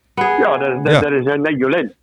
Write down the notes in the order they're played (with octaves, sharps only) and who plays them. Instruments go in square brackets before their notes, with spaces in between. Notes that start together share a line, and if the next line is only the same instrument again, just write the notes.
[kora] B3 G#4